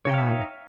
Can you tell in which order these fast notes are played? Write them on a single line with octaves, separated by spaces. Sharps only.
C#5 G5 F5 E5 D#4